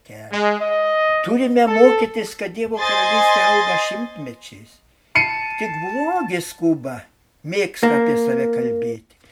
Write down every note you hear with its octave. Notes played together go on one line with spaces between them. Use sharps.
G#3
D#5
A4
C5 D#5 G#5 C6 A6
A5 C7 C#7 D#7
A#3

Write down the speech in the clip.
kelias. Turime mokytis, kad Dievo karalystė auga šimtmečiais. Tik blogis skuba mėgsta apie save kalbėti.